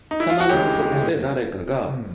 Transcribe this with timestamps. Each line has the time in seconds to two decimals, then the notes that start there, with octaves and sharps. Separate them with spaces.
0.11 D#4
0.20 E4
0.30 F4
0.40 F#4
0.49 D2 C#3 E3 G#3 G4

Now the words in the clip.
必ずそこで誰かが